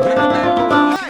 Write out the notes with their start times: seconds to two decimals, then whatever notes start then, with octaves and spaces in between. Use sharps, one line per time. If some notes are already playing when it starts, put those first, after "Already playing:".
Already playing: A#3 C4 E4
0.16 D4
0.30 E4
0.43 F4
0.57 E4
0.70 D4